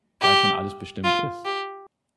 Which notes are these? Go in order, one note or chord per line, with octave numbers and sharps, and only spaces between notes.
G4
F4
G4